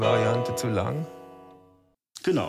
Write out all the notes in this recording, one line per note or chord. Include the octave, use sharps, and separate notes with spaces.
F#2 E3 B4 D#5 D#6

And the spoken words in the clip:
Variante zu lang? Genau,